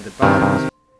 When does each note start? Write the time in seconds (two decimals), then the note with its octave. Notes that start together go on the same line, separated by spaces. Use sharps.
0.22 G2 C3 D#3
0.42 G2